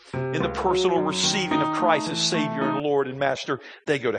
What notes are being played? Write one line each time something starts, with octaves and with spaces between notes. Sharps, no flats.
C3
C#2
F#3
F#2
D#3
D#4
A3
E3
A3
D#4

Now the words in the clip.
in the personal receiving of Christ as Savior and Lord and Master, they go to